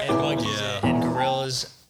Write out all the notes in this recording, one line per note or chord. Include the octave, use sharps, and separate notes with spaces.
E1 E2 E3 D6
C#6
E1 E2 E3
A5
G5